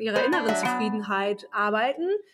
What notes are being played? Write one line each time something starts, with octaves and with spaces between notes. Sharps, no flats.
B3 C5
D4
F#3 E5
B3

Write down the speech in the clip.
ihrer inneren Zufriedenheit arbeiten